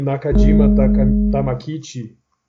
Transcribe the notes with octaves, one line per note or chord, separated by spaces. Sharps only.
G1 G#3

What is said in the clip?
Nakajima Taka, Tamakichi.